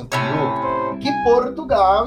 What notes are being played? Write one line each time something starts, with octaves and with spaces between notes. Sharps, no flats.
A2 C3 C#4
C5
G#5